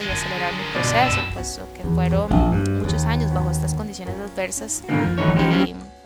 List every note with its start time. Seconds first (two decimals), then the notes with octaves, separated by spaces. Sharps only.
0.01 D3 G#3
0.75 B2 D5
1.02 A2 D3 E6
1.84 E2
2.30 A#1
2.51 G2
2.84 D#2
4.89 G#2 B2 D3 D#3 A#3
5.01 F3
5.18 D#3 E3 F#3 A3 D#4 C#5
5.35 E3 C#4 D#4 G4 C5
5.50 F#3 G3 A#3 C#4 G4